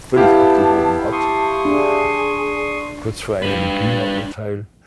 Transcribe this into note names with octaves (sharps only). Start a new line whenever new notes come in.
B3 E4 G4 F5 A5
A5 C6 C#6 D#6
D4 G#4
D4 B4